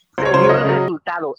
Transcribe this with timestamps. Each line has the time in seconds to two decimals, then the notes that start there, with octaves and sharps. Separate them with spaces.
0.18 C#2 C5
0.25 C#5
0.34 C#3 F#3 C5
0.44 C#5
0.49 C#2 D#5
0.65 C#3 F#3